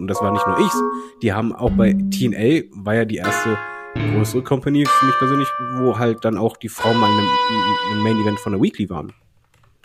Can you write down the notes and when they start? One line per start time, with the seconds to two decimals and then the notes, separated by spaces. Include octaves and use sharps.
0.15 B4 C#5 F5 A#5 C#6
0.36 A#5 D6 F6 G6
0.58 C#6
0.73 B3 G#4
1.67 G3
3.24 F4 G#4 C#5 E6 F#6 A6
3.95 A2 D3
4.85 C5 D5
6.78 B4 B5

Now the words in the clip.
Und das war nicht nur ich's. Die haben auch bei TNA, war ja die erste größere Company für mich persönlich, wo halt dann auch die Frauen mal ein Main Event von der Weekly waren.